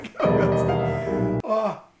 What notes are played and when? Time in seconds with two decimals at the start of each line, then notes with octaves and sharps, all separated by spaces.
0.20 D#5
0.25 E1 D#2 D#3 G3 D5
0.52 D#5
0.69 F5
0.79 E5
1.06 B1 A#2 G3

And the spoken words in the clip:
que eu gostei. Ó,